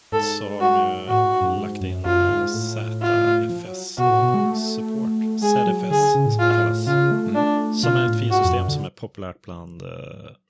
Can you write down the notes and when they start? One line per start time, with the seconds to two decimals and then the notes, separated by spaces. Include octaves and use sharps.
0.12 G#2 A4
0.60 F#4
1.08 A2 F#4
1.25 G#2
1.41 F#2
1.57 G#2
1.80 F#2
2.05 F#2 F4
2.30 G#2
2.54 A2
3.02 F4
3.50 F3
3.66 F#3
3.98 B2 F#4
4.10 A2
4.22 B2
4.34 G#3
4.46 A3
5.42 G#3 G#4
5.66 F#3
5.91 D3 G#4
6.15 C#3
6.26 A2
6.39 F4
6.87 C#3 F4
7.11 A3
7.35 D4
7.83 B2 F4
8.08 A2
8.31 G#2 F#4
8.44 F2
8.55 F#2
8.68 D3